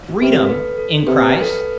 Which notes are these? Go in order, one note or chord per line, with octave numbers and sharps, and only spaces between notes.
C3 B4
A4
B4
A4
C3 B4
B4
A4
B4